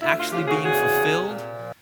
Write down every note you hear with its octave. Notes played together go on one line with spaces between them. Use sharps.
D2 E4
F4
C#3 F4 G4
F#4 G#4
E2 F#4 G#4
C3
A#2
F3